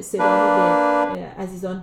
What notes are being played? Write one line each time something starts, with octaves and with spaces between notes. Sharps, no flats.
A#3 D4 B4